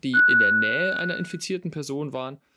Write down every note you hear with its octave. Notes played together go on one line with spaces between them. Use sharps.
F#6